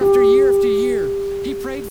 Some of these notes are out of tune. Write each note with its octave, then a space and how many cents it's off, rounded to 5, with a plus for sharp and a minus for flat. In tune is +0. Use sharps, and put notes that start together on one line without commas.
G4 +20